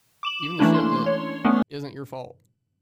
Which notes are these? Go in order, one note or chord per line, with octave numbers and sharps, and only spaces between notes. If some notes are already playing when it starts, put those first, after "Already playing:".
D6 E7 F#7
E3 A3 A#3 C#4 D4 E4
C6
C#5
A3 B3 C#4 D4